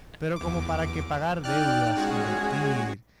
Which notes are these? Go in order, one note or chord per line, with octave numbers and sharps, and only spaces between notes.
E2 D6
D#4 D5 G5 F6 F#6
G#3 C#4 F#4 G#4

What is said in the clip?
Pero como para que pagar deudas, invertir,